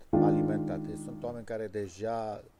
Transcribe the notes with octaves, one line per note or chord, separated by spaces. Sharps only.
D#3 G#3 D4 F4